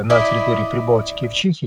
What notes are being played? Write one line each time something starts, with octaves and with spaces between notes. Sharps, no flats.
E4 D5 D#5 B5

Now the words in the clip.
на территории Прибалтики и в Чехии.